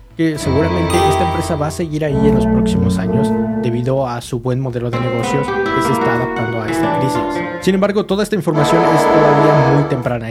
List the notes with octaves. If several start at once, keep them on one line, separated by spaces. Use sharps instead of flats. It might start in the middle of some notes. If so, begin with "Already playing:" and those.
F2 D#3 E4
G4 D#6
B1 A3
F#2
A#2 A3
C4
B3
G4
E4
A#3
F#4
F#5
E3
D4
F4
F3
D3 G#3 A#3 B3 E4 A4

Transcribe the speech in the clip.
que seguramente esta empresa va a seguir ahí en los próximos años debido a su buen modelo de negocios que se está adaptando a esta crisis. Sin embargo, toda esta información es todavía muy temprana,